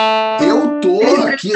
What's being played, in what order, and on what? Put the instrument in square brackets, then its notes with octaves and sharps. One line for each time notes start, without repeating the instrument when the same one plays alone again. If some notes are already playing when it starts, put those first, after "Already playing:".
Already playing: [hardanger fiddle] A3
[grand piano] D4
D4